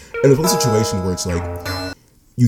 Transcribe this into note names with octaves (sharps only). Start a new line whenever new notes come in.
A#4
G#3 E4
F2
F#2 D4